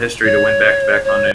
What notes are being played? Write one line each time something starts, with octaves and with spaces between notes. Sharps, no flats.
C#5
C#5